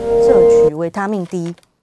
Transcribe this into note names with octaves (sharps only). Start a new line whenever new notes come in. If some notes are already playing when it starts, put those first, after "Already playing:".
Already playing: G3 A#3 C4 F5
D#3
C4 C6
D#4